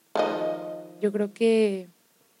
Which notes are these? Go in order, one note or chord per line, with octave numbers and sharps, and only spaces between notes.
D#3 F3 D#5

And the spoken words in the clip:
Yo creo que